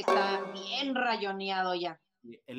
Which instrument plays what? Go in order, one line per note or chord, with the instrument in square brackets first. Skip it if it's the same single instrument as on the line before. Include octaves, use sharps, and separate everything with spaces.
[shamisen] G3 G4 C#5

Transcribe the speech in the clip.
está bien rayoneado ya. En